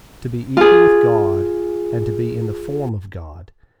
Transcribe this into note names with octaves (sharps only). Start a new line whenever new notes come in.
F4 G#4